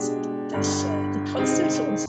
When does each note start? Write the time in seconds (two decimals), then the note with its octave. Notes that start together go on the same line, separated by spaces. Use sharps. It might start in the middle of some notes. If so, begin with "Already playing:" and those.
Already playing: B2 G#3 D4 G4
0.52 G1 G2 D3
1.36 C3 D#3 G#3 C4 D#4